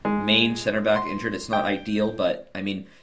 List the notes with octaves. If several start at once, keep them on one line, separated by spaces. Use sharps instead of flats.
G#3
C6
G5